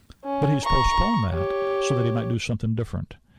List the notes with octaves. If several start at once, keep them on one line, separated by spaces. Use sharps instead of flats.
C#4
A#5 C#6
G4 C#5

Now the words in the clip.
but he's postponed that so that he might do something different.